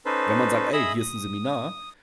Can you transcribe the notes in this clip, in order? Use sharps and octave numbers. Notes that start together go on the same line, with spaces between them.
C#4 D#4 A4 B4 C5
G#4 D#5 E5 B5 D#6 E6
D#6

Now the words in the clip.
Wenn man sagt, ey, hier ist ein Seminar